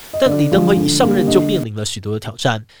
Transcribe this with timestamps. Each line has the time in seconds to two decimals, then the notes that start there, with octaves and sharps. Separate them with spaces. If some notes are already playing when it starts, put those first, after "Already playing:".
0.13 D#5
0.26 D3 D5
0.51 F3 G#3 D4 F4
0.77 D3
1.02 G3 A#3
1.27 D3 D#5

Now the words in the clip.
但李登辉一上任就面临了许多的挑战。